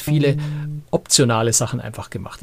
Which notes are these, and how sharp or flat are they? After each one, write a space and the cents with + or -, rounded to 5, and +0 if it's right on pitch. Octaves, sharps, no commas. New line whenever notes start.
D3 +25